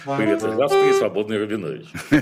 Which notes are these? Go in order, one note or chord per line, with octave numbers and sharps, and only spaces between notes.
C#3
E4
A2
G4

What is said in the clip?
Привет из Австрии, свободный Рабинович.